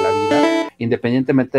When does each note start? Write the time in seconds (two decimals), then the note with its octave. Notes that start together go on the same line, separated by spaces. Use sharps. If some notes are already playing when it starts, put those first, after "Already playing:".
Already playing: A4
0.31 D4
0.43 E4